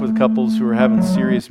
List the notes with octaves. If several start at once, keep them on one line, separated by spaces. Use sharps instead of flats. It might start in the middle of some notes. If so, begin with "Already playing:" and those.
Already playing: A3
A3
F#3
G#3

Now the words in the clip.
with couples who are having serious